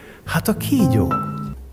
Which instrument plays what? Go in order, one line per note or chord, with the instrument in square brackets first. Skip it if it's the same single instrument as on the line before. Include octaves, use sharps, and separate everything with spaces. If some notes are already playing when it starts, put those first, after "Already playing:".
[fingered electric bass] G1
A2 E3
[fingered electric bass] F#2 C3 [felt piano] C4
[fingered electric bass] D3 G#3 [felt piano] E6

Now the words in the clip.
Hát a kígyó.